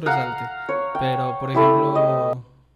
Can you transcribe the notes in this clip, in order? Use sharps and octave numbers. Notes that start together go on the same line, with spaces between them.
F5 F#5 A#5
C#5
G5
A3 E4 G4
D#5